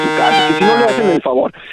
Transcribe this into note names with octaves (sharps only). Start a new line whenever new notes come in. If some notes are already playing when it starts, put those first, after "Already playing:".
Already playing: D#3
F#5
G5
F#5
D#3 G#5
C#3
C3
D3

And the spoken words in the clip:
su casa, que si no le hacen el favor.